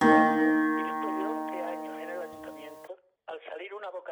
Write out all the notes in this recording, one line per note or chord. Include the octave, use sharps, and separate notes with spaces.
D#3 A#3 D#4